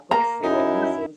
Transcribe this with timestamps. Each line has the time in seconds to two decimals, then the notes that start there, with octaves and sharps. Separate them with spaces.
0.11 A#3 A#5
0.43 F#2 D#4 E4